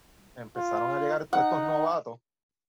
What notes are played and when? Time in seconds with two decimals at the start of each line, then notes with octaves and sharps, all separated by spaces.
0.57 F4
1.33 D#4 F#5